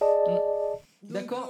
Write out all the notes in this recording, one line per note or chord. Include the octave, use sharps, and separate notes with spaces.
G#4 D5 D#5 A5